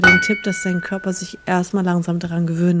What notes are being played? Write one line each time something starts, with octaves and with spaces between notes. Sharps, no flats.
F#6 C#7